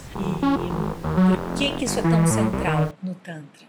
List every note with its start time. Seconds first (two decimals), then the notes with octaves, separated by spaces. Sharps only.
0.15 D#1
0.42 C#4
0.56 F1
0.70 G#1
1.04 D#2
1.17 F#3
1.35 F1
1.87 G1
2.04 E3
2.30 A2
2.53 C2
2.67 D#3